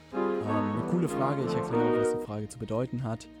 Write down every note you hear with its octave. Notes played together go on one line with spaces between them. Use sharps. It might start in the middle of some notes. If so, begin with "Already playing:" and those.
G3 C4 F4 G#4
B3 D#4 F#4 A4 C#5
E3 G3 B3
D#3 G#3 C#4 F4
D3 F3 A3 C4
B3 D#4 F#4 A#4